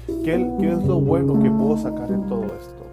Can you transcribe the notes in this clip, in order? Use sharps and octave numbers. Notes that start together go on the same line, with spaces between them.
E4
B3
G3
C#3
C#3
A3
D#4
D#4
G3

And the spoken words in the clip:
qué, qué es lo bueno que puedo sacar en todo esto?